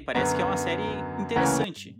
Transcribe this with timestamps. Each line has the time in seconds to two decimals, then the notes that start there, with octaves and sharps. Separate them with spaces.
0.15 F#2 D3 F#3 B3 F#5 A#5
1.36 D2 C#3 E3 A#3 C#4 F#5 A#5